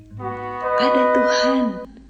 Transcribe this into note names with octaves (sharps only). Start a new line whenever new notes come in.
B3 F#4
B4 D#5